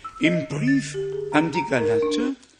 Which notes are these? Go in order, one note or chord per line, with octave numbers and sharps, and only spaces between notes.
E6
D#5
D3
A6
G4
G#4
A#5
A#5
A#4
D4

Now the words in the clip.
Im Brief an die Galater,